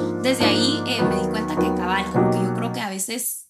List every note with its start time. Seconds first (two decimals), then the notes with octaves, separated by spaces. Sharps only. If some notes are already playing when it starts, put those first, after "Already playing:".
Already playing: G#2 F3 A#3 D4
0.40 G#2 F3 A#3 D4
0.99 D#2 D#3 F#3 B3
1.57 D#2 D#3 F#3 B3
2.14 B2 F#3 A#3 D#4 G4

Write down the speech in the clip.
desde ahí eh, me di cuenta que cabal, como que yo creo que a veces